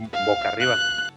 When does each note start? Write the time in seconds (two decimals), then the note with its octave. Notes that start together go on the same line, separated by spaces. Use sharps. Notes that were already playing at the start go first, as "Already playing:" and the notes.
0.14 F5
0.60 F#6